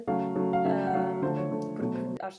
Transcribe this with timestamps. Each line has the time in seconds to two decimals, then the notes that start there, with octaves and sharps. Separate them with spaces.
0.08 C#3 F#3 A3 F5
0.36 C#3 F#3 A3
0.53 F5
0.64 C#3 F#3 A3 E5
0.87 F#5
0.93 C#3 F#3 A3 F5
1.22 D3 F3 A3 C5
1.37 C#5
1.51 D3 F3 A3
1.81 B2 F#3 A3 C#5
1.94 C5